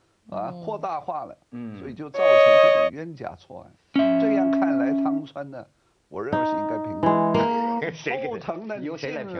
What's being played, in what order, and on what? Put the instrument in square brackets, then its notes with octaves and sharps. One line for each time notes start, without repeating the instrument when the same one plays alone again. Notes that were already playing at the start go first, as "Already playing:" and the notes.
[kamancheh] C#5 D#5
[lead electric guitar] C#4 E5
[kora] D#4
E3 G#3
A#3